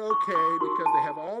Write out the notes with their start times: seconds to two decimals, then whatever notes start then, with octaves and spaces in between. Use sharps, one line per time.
0.10 C#6
0.35 C#6
0.61 D#4 F#4 A#4 C6
0.86 A5